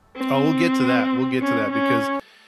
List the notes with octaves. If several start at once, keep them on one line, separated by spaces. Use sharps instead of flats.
C4
C#4
C#4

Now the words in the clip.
Oh, we'll get to that. We'll get to that because